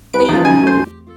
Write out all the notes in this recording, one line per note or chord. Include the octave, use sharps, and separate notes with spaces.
C2 B4 D7
D#1 E2 F3 D#4
F#2 G#5
F#2 A3 C5